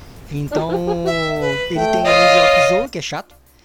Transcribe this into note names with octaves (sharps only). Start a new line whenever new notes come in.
E5
B4
A3 G5
F4 C#5 D#5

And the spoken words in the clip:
Então, ele tem o End of Zoe, que é chato.